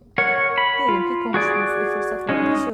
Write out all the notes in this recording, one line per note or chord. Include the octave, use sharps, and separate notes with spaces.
A#4 C#5 F#5
B5
F4
F#4 G#4 D5
G#3 C#4 D#4